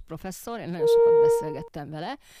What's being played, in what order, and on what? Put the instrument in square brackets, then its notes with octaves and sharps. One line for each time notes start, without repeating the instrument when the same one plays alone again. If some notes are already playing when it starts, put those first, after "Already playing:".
[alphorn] A#4